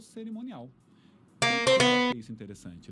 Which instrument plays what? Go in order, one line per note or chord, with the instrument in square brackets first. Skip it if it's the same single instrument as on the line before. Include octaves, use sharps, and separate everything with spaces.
[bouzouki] A#3
C4
B3